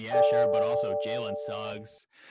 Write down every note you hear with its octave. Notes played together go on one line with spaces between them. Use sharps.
A4 D5 G5